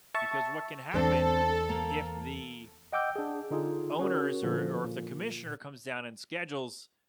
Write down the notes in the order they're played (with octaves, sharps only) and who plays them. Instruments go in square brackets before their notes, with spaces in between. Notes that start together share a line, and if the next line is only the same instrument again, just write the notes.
[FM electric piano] E5 A5 C#6
[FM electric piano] E2 [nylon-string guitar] C4 D4 C5 [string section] A4
[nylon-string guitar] A#3
[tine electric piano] D#5 F#5 G5 D6 E6 G6
D4 G#4
D3 D#4 F4 G#4
C#4 F#4 G#4 A#4
A#2 D3 F3
A#2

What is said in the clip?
Because what can happen if the owners or, or if the commissioner comes down and schedules